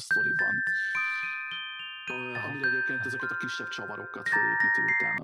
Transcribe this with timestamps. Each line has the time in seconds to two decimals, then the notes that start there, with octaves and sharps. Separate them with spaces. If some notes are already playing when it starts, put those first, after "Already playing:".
0.11 G6
0.39 A6
0.67 A6
0.95 C6 D#6 G6 D7
1.23 D#7
1.51 G7
1.79 F7
2.07 A#5 D#6 G6 D#7
2.35 A6
2.64 G6
3.20 C6 F6
4.26 A#6
4.32 A#5 D6 G6 A6
4.60 A#6
4.88 C7